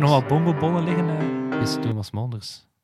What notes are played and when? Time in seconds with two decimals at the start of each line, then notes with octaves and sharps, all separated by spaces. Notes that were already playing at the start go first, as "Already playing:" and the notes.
Already playing: G1 G2 D3
0.26 G3
0.57 G2
0.89 D3
1.20 C3
1.52 D#3